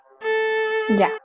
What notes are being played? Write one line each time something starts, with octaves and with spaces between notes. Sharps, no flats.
A4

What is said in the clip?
Ya.